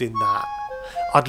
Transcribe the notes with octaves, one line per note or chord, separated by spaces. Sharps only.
C#6
G#5
C5
F5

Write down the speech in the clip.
in that. I'd